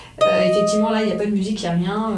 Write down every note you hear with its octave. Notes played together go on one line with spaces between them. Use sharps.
D#5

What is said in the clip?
Euh, effectivement, là, il n'y a pas de musique, il n'y a rien.